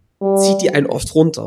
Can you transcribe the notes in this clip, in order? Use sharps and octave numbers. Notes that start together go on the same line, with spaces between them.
G3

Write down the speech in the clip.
zieht die einen oft runter.